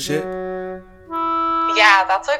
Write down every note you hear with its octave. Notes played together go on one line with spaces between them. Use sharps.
F#3
E4